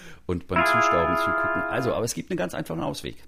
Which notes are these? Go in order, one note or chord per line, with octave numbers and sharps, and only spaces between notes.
E4 F4 G#4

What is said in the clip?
und beim Zustauben zugucken. Also, aber es gibt einen ganz einfachen Ausweg.